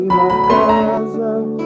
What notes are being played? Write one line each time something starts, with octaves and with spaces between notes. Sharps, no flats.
F#3 B5
B5
B5
A3 C#4 C6
A#5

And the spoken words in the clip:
e na casa